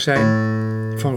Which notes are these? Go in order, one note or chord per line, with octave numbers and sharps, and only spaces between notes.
A2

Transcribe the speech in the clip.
zijn van